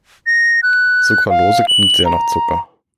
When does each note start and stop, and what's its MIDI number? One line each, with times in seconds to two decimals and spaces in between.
0.27 0.60 94
0.63 1.24 90
1.30 1.68 77
1.68 2.02 102
2.05 2.59 82